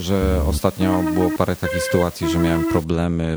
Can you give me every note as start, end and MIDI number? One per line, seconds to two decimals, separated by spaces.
0.21 0.57 38
0.81 1.36 63
1.65 2.02 72
2.23 2.78 64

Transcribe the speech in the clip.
że ostatnio było parę takich sytuacji, że miałem problemy